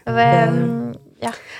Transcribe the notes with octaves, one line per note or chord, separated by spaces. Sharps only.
B2
C#3